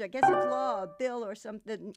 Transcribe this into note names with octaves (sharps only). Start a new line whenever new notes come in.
G5
F#4
D5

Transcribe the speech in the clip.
I guess it's law, bill or something.